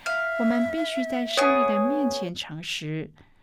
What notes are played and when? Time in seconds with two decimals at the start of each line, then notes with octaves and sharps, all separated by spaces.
0.06 E5 F5
1.37 B3 G#4 C#5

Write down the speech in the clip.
我们必须在上帝的面前诚实。